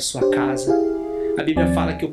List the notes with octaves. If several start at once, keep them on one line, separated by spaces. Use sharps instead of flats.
D4 G4 C5 C#5
E4 G4 G#4 F5
D#2 F3 C4 D5 G#5 A6